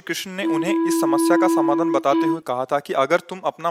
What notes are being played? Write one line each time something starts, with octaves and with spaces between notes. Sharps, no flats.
E4
E4
E4